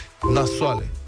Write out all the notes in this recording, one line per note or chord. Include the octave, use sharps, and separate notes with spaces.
E4 G4 C5 C6
A5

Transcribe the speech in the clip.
nasoale,